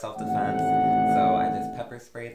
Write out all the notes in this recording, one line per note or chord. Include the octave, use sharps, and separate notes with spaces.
A1 D#2 C3 G3 A3 F#5